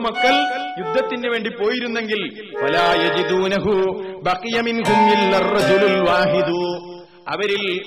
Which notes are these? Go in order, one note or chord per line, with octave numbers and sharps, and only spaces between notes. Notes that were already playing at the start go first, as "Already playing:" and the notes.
F#5
A4
G#4 A#4 D5
A#3 D4
C4 D5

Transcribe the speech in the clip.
മക്കൾ യുദ്ധത്തിന് വേണ്ടി പോയിരുന്നെങ്കിൽ അവരിൽ